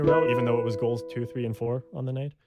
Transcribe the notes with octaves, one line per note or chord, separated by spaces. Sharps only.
E4 B4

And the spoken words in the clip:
a row, even though it was goals two, three, and four on the night?